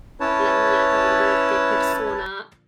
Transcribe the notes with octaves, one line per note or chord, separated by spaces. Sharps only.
C#4 E4 B4 C#5 A5